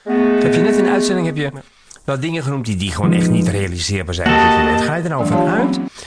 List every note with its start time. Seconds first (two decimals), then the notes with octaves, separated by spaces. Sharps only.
0.07 G#3 A3 B3
3.04 F3 G#3 B3 D#4
4.26 A#3 F#4 G4 A4 D#5 A5
5.19 E3 F#3 G#3 A#3 D4 D5
5.32 D4 F4 G4 C#5 F5 A5
5.56 F#3 A3 A#3 C4 C#4